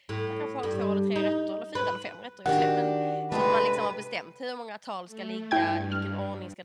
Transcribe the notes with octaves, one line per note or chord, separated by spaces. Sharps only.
A2
G2
D#4
B4
D#3 D4 F#4 G4 D5 F#5
C3 G#3 A3 D4 B4
A3
G2 E4 G5 G#6
F6